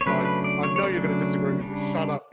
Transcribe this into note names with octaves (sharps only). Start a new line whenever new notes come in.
C#5
C#3 F#3 A3 D4 B4
B4
D5
C#5
C#5
C#3 F#3 A3 D4 D5
C#3 G3 D4